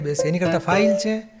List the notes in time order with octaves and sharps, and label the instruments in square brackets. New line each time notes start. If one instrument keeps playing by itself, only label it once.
[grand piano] C5
[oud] E3 [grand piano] E4
[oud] D3 [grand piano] G4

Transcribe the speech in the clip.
બેસે એની કરતાં ફાઇલ છે